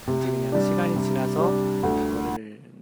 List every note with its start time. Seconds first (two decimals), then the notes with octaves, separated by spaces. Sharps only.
0.07 C3
0.52 G3 D4
0.96 C3
1.39 G3 D4
1.83 D2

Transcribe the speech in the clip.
단지 그냥 시간이 지나서 그거를